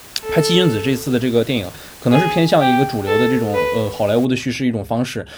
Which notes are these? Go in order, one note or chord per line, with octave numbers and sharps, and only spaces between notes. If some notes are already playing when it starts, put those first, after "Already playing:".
A4
G#4
G4
A4
B4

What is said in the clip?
拍七君子这次的这个电影，可能是偏向一个主流的这种呃好莱坞的叙事一种方式。